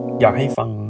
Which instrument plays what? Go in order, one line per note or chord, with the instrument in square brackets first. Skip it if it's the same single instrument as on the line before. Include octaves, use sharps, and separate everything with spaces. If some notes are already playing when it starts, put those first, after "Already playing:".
Already playing: [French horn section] B2 A#3 C#4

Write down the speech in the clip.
อยากให้ฟัง